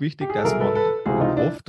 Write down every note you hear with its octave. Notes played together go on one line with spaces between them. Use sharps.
G4
G#4
A4
C2 B2 F#3 G#4 A#4
A4 B4
A4 B4
C#2 C3 E3 F#4 G#4
D#4 F4
D4 E4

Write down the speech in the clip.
wichtig, dass man äh, oft